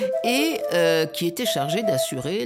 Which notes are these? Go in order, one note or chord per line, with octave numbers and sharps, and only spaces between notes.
C5
E5
F5
A4
D5
E5
F5
E5
E5